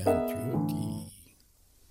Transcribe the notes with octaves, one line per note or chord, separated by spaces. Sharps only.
B3 G#4 A#4 D#5 E5 F#5
A2 D3 E3